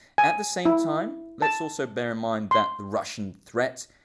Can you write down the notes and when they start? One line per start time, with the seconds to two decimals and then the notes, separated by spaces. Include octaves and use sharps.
0.18 G#5
0.65 E4
1.42 A5
2.51 C6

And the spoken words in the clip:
At the same time, let's also bear in mind that the Russian threat